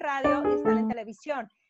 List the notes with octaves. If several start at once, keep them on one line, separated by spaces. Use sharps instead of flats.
D4 D5
G#4
A3 A4